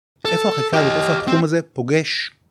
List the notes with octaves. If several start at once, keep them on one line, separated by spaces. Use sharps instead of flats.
A4
G4 D#5
C4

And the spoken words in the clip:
איפה החקיקה הזאת, איפה התחום הזה פוגש